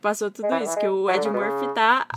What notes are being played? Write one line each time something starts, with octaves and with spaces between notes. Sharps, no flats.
G#3
E3
D3
E3
G#3
F#3
D3
C#3
B2
C#3